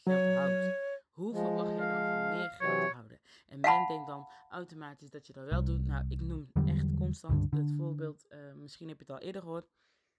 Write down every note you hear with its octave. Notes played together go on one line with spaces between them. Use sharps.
F#3 C#5
F3 G#3
F5
C3 E3 F#3 C#5
F5 F#5 A5 B5
C2
E2 D3 F#3 G3
C#2 G2 D3
D3